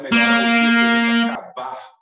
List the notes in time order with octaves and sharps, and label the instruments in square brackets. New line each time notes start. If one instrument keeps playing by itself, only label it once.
[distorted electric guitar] A#3